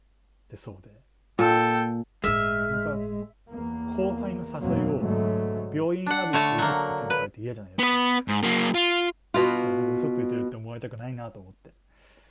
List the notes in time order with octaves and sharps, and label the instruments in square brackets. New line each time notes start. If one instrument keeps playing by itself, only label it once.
[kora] A#2 [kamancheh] A4 G5
[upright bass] G1 A2 [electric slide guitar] G#3 [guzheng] E5 [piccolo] F6
[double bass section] E2 A#3
F#1 E2 B2 F#3 A#3 C4
G#2 D3 F#3 G#3 A3
[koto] D4 F#5
D3 A3 C#5 A5
F#3 A#3
B4
[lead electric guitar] B3 B4
G#2
F#3 A#3
F4
[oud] B2 F4